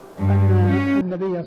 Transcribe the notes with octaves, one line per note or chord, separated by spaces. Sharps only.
G2
C#4